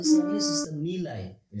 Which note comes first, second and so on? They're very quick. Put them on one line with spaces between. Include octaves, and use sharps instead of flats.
D#4 E4 D4